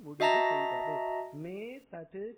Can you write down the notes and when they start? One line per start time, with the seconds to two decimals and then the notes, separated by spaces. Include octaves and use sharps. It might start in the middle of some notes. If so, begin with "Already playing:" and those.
0.20 F#4 D#5 E5 A5 A#5 A#6